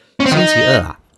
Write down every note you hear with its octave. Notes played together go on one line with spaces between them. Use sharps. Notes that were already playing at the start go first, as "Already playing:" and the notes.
C#4
C4
D#3
D#4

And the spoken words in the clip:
星期二啊，